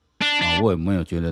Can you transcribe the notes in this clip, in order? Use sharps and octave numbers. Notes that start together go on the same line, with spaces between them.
D4
D4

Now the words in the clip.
哦，我也没有觉得。